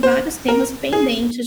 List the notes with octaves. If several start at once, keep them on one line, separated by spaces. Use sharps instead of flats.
C5
A#4
G#4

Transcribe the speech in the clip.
vários temas pendentes